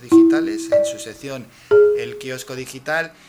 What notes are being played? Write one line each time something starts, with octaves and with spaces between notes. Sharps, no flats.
E4
D5
G#4